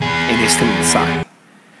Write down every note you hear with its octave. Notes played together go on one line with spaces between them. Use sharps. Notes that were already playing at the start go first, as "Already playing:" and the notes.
E2 G#4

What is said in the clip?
en este mensaje.